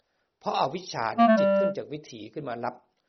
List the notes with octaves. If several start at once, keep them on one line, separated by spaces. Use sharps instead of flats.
A#3
A3
G3